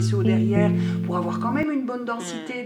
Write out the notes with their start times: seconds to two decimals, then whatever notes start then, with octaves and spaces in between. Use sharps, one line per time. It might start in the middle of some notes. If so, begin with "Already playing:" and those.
Already playing: A2
0.25 A3
0.56 F3